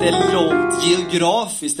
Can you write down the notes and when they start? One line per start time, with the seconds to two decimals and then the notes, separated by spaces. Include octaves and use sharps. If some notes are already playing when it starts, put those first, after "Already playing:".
Already playing: E2 C3 E3 G3 A#3 G4 G#4
0.13 F#4
0.21 G4
0.28 F#4
0.50 F4